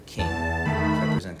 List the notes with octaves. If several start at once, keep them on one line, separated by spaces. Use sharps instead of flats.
E2 A5
D#3 A3 B5